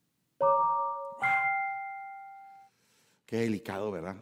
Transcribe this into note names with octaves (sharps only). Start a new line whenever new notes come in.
C#5 A#5 D6
G5 F6 C7